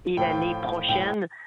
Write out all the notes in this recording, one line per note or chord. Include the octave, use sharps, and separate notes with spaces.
A2 F3 G5
A2 F3 G5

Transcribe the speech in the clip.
Et l'année prochaine,